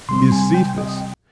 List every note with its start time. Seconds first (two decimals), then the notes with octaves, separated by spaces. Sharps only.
0.09 C3 G3 C4 C6
0.32 G#5
0.54 G5
0.78 D#5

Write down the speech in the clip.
is Cephas.